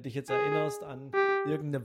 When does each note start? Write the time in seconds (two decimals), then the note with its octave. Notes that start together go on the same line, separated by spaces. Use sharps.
0.29 G#4
1.14 G4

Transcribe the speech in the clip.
dich jetzt erinnerst an irgendeine